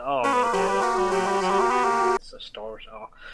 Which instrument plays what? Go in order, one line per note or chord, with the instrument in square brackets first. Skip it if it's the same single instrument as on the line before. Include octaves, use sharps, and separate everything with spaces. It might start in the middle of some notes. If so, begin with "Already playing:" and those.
[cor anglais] C#4 [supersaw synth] B4
[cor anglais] B3
A#3
[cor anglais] F#3 [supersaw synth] G4
[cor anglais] G3
[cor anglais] A#3 [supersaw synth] F#4
[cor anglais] G3
[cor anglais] F#3 [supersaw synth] G4
[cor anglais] G3
F#3
G3
A#3
B3
A#3